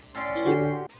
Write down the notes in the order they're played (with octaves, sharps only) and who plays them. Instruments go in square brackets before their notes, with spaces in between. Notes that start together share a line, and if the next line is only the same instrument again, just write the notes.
[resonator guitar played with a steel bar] A2 D5 [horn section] C#4 C6
[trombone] D3 [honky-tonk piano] F#4 G4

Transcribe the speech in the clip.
и